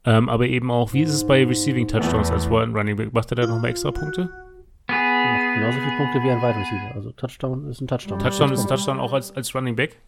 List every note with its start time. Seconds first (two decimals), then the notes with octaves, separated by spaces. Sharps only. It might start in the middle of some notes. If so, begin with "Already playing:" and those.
0.90 G#2
1.99 E2 E3 A3 B3
3.42 F4
3.95 F#4
4.89 B3 G#4
8.05 G3